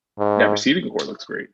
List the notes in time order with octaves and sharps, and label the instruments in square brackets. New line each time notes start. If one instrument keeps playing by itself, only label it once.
[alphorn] G#2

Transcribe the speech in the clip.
that receiving corps looks great.